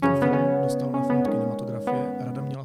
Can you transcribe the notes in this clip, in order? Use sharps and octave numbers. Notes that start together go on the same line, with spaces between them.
F#2 C#3 C#4
B3
C#4
C#4
B3
G#2 D#3 C#4
B3